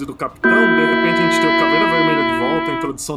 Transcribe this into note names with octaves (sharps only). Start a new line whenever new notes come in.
A#3 E4 F#4 G6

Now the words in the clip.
e do Capitão, de repente a gente tem o Caveira Vermelha de volta, a introdução